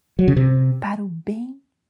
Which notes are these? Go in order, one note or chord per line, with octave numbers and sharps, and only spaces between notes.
F#3
C#3
C3